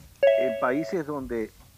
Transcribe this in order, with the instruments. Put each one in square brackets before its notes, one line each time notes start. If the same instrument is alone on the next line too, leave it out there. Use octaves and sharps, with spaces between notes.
[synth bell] C#5 E5